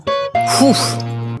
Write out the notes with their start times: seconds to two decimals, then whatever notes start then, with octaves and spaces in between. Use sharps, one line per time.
0.07 B4 C#5
0.35 A#2 F5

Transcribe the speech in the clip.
puh.